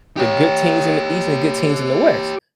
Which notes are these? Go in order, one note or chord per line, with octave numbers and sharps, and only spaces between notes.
G4 C#5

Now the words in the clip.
the good teams in the East and the good teams in the West.